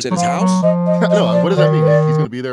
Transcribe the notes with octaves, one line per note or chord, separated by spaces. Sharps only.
F#3
F3 F5
F#3
F3 D#5
D#5
D#5
D5
D#3 D5
B4
D5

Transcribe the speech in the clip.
Is it to his house? no, what does that mean? He's going to be there.